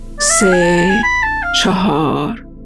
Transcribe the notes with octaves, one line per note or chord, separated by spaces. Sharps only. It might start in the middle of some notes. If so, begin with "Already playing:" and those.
D5
E5
F5
G#5
A5
A5
G#5
B5
A5
F5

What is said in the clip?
سه چهار